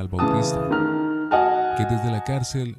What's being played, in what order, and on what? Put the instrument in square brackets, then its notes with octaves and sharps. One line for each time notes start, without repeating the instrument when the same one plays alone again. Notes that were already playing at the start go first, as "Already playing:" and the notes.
[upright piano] C#3 E3 A5 D#6
D#3 A#5 F6
F#4 D#5 F#5 G#5 A5 F6